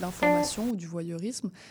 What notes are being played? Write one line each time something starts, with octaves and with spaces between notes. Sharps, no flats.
D4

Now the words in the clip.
l'information ou du voyeurisme?